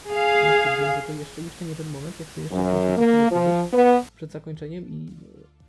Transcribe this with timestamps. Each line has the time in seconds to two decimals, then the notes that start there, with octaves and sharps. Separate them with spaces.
0.12 G#4 F5
2.50 F#2
2.97 A#3
3.31 F3
3.73 B3